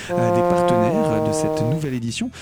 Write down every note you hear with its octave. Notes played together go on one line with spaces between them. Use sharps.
F3
D#3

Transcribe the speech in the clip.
euh, des partenaires de cette nouvelle édition.